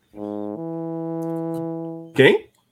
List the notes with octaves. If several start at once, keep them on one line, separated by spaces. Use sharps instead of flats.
G#2
E3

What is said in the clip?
King?